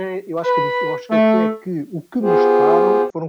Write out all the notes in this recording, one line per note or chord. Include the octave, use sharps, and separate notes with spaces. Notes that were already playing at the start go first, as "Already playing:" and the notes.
B4
A3
B3 F4 G4 G#4 C5